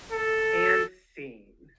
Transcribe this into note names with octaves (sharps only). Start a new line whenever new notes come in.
A4